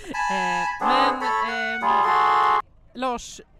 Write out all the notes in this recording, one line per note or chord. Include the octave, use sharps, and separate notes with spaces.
G#5 A5 B5
B3 C4 D4 G#4
A4 C#5 B5
F#5
G3 F4 G#4
F#4 G#4 A4 C6